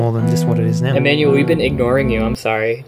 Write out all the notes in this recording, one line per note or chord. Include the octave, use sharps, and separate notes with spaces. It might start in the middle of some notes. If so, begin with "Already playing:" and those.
E3 B3
E3
B2
B2 F3
F#1 D2
B1 A3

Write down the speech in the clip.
more than just what it is now. Emanuel, we've been ignoring you. I'm sorry.